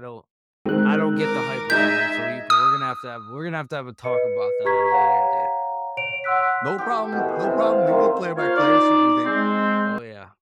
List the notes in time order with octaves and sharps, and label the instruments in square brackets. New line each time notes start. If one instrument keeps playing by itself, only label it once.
[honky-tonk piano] D#3 C4 [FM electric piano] G#3 F#6
[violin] A#4 D6
[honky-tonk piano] G#3 D#4 [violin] D#5 E5 [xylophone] G6 [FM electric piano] G#6 B6
[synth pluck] D#6
[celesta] B4 D#5 C#7
G4 B4 A#5 C#6 G#6 B6
C#5 F5 F#5 A#5
C#5 D7 F7
F#5 C6 E6 F#6 B6
[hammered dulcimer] G4 A4 G5
B2 E3
G#4
C3
F5
D#3 A3 F4
[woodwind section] A#3 F4 C5 C#5 F5
D#4 D5
G#3 C4